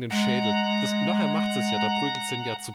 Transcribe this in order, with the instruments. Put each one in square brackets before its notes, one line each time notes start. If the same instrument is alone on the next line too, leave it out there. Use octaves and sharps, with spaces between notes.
[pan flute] G#3 [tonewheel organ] F#5 A#5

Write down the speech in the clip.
den Schädel. Das, nachher macht es ja, da prügelt es ihn ja zu